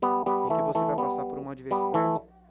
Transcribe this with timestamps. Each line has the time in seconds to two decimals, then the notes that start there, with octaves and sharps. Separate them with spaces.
0.02 G3 B3
0.26 G3 B3
0.50 E3 A3
0.75 E3 A3
0.98 G3 B3
1.71 G3 B3
1.94 E3 A3